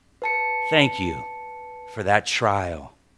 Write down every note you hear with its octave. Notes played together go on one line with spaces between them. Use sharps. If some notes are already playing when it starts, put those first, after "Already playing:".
B4 A5 C#7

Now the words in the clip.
Thank you for that trial,